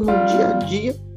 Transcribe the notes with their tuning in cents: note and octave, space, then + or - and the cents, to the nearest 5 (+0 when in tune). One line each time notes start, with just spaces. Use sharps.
G3 -10 F4 +0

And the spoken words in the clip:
no dia a dia